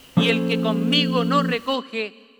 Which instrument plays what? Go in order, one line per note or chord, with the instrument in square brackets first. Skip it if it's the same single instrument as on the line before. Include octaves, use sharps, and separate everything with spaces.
[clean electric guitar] F3 A#3 C#4 A4 C5 C#5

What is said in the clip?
y el que conmigo no recoge,